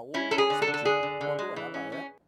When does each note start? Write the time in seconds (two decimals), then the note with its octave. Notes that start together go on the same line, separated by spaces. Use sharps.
0.14 C#4 E4
0.31 C#4 A4
0.38 G#4
0.50 D3
0.62 A4
0.68 D3
0.74 A4
0.85 D3 G#4
1.03 D3
1.21 D3
1.39 G#3
1.56 E3
1.74 C#4
1.92 C#4